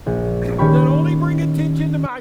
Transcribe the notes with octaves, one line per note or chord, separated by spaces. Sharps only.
A#1
D#3 C#4 G4 B5 C#6